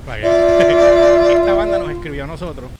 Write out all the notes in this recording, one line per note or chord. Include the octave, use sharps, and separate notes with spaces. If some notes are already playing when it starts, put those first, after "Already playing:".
F4 D5 E5